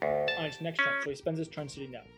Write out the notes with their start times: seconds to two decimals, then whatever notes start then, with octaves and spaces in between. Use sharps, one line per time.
0.02 D2
0.28 A5
0.79 C#4